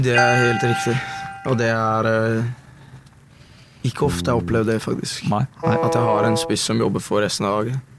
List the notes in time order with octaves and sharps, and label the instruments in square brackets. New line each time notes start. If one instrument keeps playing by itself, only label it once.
[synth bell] G5 F6 G6 B6 D#7 F7
[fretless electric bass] F2
[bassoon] E3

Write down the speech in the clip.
Det er helt riktig. Og det er eh, Ikke ofte jeg har opplevd det, faktisk. Nei. At jeg har en spiss som jobber for resten av dagen.